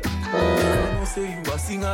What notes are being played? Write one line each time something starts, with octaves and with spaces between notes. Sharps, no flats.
E2 F3 F#4 A#4 D#5